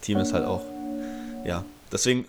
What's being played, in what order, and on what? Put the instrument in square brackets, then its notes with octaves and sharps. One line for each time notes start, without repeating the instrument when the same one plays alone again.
[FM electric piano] A#3 D4 C#5 F#5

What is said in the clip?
Team ist halt auch, ja, deswegen,